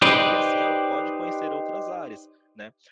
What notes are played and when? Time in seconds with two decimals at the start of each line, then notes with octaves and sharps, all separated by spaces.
0.02 D#4 G4 B4 C5 D5